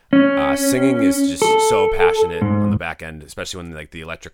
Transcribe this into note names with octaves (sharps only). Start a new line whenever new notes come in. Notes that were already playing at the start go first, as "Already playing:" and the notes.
C#4
A4
G#2